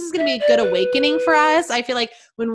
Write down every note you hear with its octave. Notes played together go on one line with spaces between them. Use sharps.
E5
D5
B4